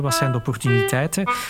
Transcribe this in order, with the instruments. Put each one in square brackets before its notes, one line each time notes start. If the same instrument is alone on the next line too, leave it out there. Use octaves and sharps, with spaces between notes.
[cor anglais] E4
G4
B3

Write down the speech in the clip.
Wat zijn de opportuniteiten?